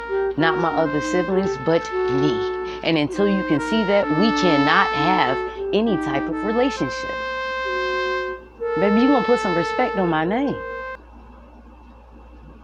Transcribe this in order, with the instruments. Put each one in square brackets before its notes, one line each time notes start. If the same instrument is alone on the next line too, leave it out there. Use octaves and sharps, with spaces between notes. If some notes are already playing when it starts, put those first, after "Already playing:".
Already playing: [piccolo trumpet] A#4
[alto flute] G4
[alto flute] F#4 [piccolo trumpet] A#4
[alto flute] D4
[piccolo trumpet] C5
[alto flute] D#4
[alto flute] G4 [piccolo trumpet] A4
[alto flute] F#4
F#4
[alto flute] D#4 [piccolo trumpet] C5
[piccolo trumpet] A#4
[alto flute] D4 [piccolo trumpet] A4
[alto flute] D#4
F#4
G4
[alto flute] D#4 [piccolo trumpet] G4
[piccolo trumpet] A4
C5
[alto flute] G4
F#4
[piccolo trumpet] A4 [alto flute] A#4
[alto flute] A#4
[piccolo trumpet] C5